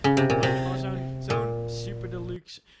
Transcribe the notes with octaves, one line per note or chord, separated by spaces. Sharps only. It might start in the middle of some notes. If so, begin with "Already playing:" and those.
C#3
C3
A#2
C3
A#2